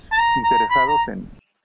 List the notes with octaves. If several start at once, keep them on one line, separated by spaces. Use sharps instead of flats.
A5
A#5
A#5
B5
A#5